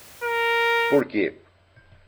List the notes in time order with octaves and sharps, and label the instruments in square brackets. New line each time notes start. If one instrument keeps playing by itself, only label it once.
[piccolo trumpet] A#4